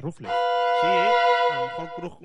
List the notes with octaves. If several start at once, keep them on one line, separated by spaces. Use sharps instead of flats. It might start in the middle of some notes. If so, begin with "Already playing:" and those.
B4 F5